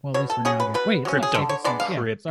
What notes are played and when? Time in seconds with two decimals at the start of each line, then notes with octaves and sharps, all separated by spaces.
0.14 B2 C#5
0.30 A4
0.45 F#3 C#4 G#4
0.60 B4
0.74 B2 B4
1.05 F#3 C#4
1.23 G#4
1.34 D3 A4
1.49 C#5
1.64 G#3 B3 D4 D5
1.80 F5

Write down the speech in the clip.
Well, at least for now, I get. Wait, it's Crypto. not Staples Center. Crypto.